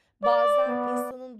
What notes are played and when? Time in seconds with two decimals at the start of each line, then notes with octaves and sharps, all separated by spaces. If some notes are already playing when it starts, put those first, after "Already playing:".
0.24 D5
0.68 B3